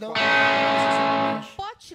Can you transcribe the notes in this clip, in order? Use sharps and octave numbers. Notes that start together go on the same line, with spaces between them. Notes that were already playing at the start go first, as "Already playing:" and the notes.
A3 C#4